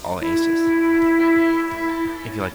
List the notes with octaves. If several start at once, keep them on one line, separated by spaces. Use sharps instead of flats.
E4